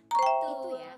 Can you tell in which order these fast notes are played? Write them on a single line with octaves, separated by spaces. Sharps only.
A#5 C#6 C5 G5 E5